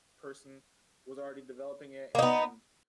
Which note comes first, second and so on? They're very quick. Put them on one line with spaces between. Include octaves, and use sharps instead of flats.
A#3 D#4 B3